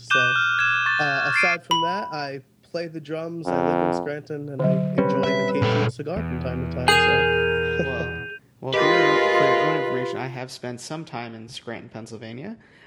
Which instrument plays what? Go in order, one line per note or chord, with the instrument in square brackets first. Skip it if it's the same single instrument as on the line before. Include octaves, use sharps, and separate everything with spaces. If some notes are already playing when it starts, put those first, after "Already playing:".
[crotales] D6 F#6 G6 D#7 E7 G7
F6
G#6 E7
C#6 A6
A6 C7 D7 D#7
[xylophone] B5
[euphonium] F2
[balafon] D3 F#3
[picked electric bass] G3 C4 C#4 [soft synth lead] B4
[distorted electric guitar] E5
A#2 A4
[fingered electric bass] E2
[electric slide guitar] G#4 G#5 [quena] A#4 [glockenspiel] G6 D#7 F7
[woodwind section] G#3 A#4 D#5 [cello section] F4 [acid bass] G4 [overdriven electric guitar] B4